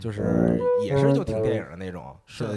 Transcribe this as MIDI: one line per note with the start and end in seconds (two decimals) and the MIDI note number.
0.18 0.54 34
0.58 0.83 71
0.89 1.14 49
1.27 1.55 45